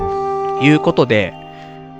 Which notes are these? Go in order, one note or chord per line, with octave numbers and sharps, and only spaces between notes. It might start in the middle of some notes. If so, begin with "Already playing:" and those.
Already playing: G4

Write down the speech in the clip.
いうことで、